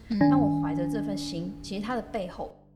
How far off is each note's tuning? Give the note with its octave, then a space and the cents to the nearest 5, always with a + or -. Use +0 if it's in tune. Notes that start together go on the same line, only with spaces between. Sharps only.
D#3 +5 D4 -35 G#5 +0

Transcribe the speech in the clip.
嗯，当我怀着这份心，其实它的背后